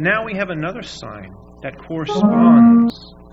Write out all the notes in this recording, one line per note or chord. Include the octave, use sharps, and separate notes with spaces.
G#4
F#3
G#3
A#3